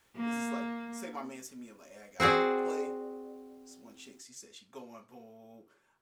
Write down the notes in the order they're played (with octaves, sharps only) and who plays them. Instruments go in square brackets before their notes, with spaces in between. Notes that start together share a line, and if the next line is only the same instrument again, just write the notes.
[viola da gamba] A#3
[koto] C4 F#4 G#4 D5